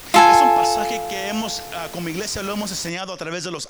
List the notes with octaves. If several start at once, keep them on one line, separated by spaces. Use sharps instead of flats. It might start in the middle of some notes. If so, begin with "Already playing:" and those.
F4 A4 G#5